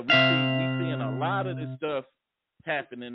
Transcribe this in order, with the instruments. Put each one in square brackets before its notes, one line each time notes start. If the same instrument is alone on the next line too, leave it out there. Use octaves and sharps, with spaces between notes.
[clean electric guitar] C3 E5 F5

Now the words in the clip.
we see we seeing a lot of this stuff happening